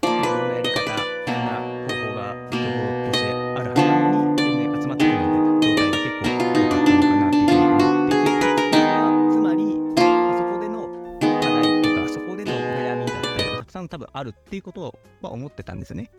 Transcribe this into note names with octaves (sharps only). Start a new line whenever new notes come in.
F3 A#3 D5
B4
D#5
D5
B4
D5
B2 F#3 A#3
D#5
B2 A#3
D#5
D3 F3 B3
D5
D#3 G#3 B3
D#5
D5
A#4
B2 F#3 B3 A#4
F4
D#4
D4
D4
D4
D4
D3 F3 B3 F4
F#4
G#4
A#4
B4
A#4
D#3 G#3 B3 D#4
F3 A#3 F4
D#3 G#3 B3
D#5
D#5
D5
B2 G#3 B3
B4
D5
D#5